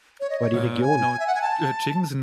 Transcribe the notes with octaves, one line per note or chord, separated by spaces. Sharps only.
C#5
D#5
C#5
G#5
E5
F#5
G#5
A5